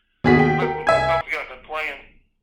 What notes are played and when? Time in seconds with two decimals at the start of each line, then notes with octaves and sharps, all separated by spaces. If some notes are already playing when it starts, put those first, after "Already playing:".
0.24 D#2 B2 F#4 G#4 B6
0.39 G5
0.62 A#4
0.87 C2 E5 G#5 E6 G#6